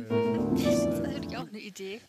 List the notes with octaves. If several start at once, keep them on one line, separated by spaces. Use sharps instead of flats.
A2 A#4
A2
D2 D3
F2 F3
E2 E3 D5